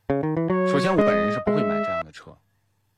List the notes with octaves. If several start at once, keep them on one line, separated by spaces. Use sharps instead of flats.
C#3
D#3
E3
F#3 C#5
G#3 D#5
G#3 E5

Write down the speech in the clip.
首先我本人是不会买这样的车。